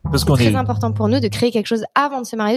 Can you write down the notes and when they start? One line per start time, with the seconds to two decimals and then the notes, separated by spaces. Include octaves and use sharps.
0.04 D#2 D3 E3 G3
0.33 G#2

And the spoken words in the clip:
Parce qu'on est très important pour nous de créer quelque chose avant de se marier